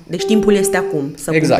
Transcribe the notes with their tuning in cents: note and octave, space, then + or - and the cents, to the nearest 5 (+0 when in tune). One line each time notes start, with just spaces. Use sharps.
G4 +0 G5 +0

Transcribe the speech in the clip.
Deci timpul este acum să exact.